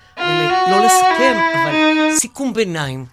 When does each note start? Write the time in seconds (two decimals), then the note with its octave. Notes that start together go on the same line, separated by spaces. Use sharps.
0.19 F4
0.50 F#4
1.11 E4
1.71 D#4